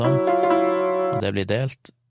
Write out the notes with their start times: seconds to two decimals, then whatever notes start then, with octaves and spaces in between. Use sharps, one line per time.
0.04 F#3 E4
0.27 F4
0.43 F4
0.50 E4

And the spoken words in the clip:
sånt, og det blir delt,